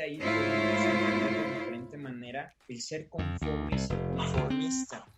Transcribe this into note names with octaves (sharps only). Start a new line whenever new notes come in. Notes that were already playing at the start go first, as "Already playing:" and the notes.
G#2 A3 E4 F4 C5 C#5
F2
D2
C2
F1
C#2
C4